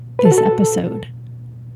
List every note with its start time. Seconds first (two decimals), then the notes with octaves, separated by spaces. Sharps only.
0.19 B4
0.25 A4
0.32 F#4
0.38 A4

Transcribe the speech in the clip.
this episode,